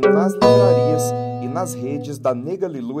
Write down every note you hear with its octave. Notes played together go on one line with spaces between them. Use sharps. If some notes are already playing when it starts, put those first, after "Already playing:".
G3 G#4 C5 C#5
A#2 B3 D#5 B5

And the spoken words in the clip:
nas livrarias e nas redes da Nega Lilu